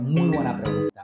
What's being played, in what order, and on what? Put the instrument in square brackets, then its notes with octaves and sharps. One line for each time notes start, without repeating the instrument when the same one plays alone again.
[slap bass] C#3 [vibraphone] C#4 G#4
[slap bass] E2 [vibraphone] G3
[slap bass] G1 [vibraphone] D#4 G#4 B4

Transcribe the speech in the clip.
Muy buena pregunta.